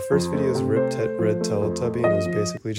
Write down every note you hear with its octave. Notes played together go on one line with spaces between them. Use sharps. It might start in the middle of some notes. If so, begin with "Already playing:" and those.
Already playing: C5
F2
A3
C3
A3 C5
A3
F3
A3
F2
A3
F3 D#5
F3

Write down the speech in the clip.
first video is Rip Red Teletubby and it was basically